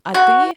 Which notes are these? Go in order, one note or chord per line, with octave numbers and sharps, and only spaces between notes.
F#4